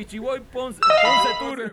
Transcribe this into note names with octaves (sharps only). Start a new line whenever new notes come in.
E6
D#5
F5
B5